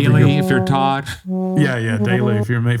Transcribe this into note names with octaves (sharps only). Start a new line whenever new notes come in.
F#3
F#3
A#3
G#3
F#3
G#3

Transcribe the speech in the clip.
Daily, if you're Todd. Yeah, yeah, daily if you're made.